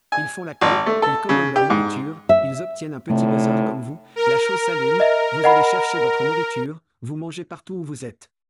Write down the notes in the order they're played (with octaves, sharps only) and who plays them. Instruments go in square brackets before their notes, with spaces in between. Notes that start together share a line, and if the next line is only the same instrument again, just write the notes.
[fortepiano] G#5
G#1
A3
A4
C#3
G4
G#2
[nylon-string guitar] E5
[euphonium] A2 [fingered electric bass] C3 A3
[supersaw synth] A#4
[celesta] D#5 E5
D#5 F#5 B5